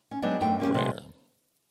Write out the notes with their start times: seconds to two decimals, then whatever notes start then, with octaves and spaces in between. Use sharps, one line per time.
0.11 C#4
0.22 F#3 G#3 B3 C4 D4
0.41 F#2 A3 G5
0.60 A#3 C#4 G4
0.74 C3 F#3 G#3